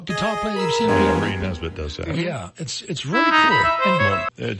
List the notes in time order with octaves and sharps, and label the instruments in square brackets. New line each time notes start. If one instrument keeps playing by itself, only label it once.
[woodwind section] G#4 [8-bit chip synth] D#5
[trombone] A#4 [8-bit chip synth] B5 E6
[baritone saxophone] G2 [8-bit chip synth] G#3 B3 [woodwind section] F4 C5 G#5
[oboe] E4
D#4
B5
E5
C5
C#5
E5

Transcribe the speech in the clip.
guitar player? Have you seen Oh yeah, Ray looping? Nesbitt does that. Yeah, it's it's really cool. Anyway, Well, Ed